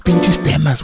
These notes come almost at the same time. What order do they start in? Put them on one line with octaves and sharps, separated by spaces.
B3 F#3 D4 F3 A3